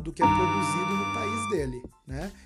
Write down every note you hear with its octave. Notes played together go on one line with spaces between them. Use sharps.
G2 D#3 A#5 D6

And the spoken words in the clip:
do que é produzido no país dele, né?